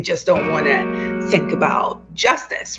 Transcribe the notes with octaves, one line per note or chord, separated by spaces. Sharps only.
F#3 G#3 A#3 F#4 G4